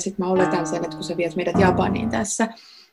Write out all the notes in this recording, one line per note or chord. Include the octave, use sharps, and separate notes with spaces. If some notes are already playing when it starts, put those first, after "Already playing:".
D#3 D4
A#1 F2